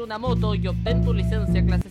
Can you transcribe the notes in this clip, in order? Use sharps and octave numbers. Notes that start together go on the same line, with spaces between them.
C2 A#2 F3
C2 A#2 F3 E5
C2 A#2 F3